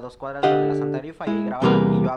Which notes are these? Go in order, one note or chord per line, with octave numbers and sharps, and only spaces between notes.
D3 G4 D#5 F5 F#5
G#3 E4
E2 C3 G3 A#3 A#4 B4